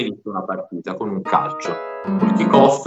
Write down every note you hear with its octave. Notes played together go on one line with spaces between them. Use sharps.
D#4 A#4 D#6
G#4 B4 C#5 E5 F5 E6
F#2 G3
F3 G3 A3 C#4 D#4 A#4
G3 C#4 F4 G#4 B4
G3 A#3 C4 C#4 F#4 D#5